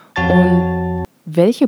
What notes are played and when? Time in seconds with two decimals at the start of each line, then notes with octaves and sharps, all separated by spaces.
0.16 F2 F#4 C#5 A5 A6